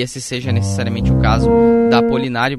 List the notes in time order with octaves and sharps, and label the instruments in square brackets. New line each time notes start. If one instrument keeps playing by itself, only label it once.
[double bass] G2
C2
A#3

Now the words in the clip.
esse seja necessariamente o caso da Apolinário,